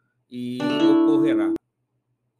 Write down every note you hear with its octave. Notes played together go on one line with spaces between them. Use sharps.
D4
A3
E4